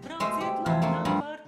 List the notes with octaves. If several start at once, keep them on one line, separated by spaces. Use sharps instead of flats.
B2 G#3 A3 A4 C5
G4
E2 C3 F3
A3 A#3 F4 A4
G2 F3 G3 F#5 G#5 A#5